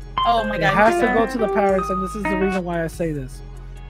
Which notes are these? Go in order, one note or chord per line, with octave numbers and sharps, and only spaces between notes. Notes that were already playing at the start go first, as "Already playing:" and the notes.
C6
C5
D6
F4
B3
C4
G4
D#6
D#4
F#4